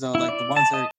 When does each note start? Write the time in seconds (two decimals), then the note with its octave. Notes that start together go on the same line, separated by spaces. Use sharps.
0.15 E4
0.29 D5
0.56 A5
0.73 D#5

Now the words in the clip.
though, like the ones that